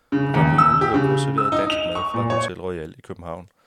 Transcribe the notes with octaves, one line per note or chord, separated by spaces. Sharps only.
C#3
D#2
E6
G4
C#3
E6
D#4
F7
C#6
A#2
C#5